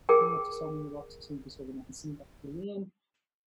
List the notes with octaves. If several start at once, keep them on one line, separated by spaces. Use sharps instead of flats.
G#4 A#4 G5